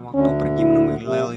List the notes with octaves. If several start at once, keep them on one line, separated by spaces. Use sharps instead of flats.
D2 D3 C#4
E4
C3